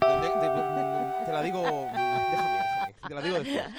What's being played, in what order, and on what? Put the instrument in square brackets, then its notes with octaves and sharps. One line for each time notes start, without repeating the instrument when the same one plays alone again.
[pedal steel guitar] G4 [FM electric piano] E5 [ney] F#5
[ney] F#4 [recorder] G5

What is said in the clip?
De- de- mm, te la digo, déjame, déjame, te la digo después.